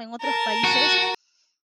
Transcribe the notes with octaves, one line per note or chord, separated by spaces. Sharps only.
A#4 A5
F#4